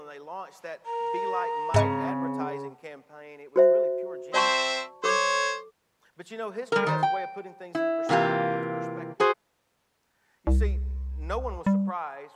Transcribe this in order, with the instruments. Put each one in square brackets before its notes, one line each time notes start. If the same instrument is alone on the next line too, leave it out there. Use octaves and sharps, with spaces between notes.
[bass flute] A#4 [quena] A#5
[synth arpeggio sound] G#2 D#5 C#6 [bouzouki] C#3 [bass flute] C4
[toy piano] F#4 C5 E5
[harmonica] C4 C5 E5 [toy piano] D5 A5 C#6
[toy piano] A4 D6 [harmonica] C5 C#5
[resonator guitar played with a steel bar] G3 A#4
D#3 C5
G5
E4
C3 E3 A#3 F4 G4
F#4 G#4 C5
[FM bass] C2
G3